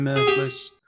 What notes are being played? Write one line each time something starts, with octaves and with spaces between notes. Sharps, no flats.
G#4
G4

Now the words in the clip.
með eitthvað